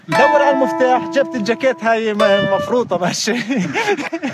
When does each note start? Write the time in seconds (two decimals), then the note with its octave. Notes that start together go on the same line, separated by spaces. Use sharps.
0.12 E4 A5
2.20 D5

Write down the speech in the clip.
دور على المفتاح جبت الجاكيت هاي مفروطة ماشي.